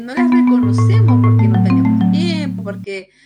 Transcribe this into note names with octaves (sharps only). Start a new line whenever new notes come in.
B3
B3
B3
A2
A2
A2
B3
A2
A3
F#3
C4
A3
F#3